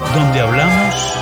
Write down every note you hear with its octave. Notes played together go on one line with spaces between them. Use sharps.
F5
F5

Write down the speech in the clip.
donde hablamos